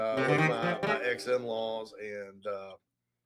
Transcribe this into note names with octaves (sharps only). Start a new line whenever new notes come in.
C3
D3
D#3
F3
G3
G#3